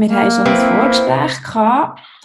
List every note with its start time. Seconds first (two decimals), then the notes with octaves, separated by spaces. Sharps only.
0.07 A#3
0.46 C4 E4 B4